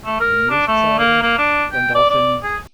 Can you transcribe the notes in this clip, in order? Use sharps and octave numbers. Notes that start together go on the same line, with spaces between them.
A3
A#4
D4
A3
A#3
A#3
D4
G5
D5
D5
G#4